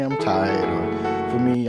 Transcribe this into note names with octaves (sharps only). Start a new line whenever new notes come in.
A4
E3 E4 G#4
E4 G#4
F#2
F#4 A4
F#1 E4 G#4
A3
F#4 A4